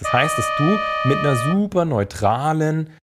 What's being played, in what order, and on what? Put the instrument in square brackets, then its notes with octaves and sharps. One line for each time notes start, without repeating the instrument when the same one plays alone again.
[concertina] D5 D#5